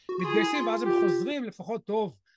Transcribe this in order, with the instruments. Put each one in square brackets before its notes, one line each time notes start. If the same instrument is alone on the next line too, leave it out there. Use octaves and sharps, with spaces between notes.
[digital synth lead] F#4
F#4
[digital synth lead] F4 [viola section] G#4
[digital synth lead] E4
F4
[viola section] G4